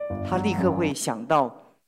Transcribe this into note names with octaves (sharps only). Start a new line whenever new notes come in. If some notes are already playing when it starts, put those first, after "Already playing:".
Already playing: D5
G1
F#3
F#2